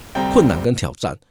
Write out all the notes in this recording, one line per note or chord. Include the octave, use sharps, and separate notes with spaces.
D2 C3 G3 C4 G5 A#5